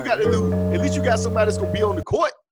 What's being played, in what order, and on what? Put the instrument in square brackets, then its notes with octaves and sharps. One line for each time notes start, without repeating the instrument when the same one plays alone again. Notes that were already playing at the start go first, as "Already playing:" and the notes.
[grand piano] F#2 [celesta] A4
[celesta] D#5
D#5
A4
D#5
D#5